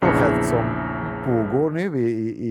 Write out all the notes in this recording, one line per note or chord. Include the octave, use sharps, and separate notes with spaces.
A#1 E2 C#3 D4 E4 C#7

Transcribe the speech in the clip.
projekt som Ja. pågår nu i, i,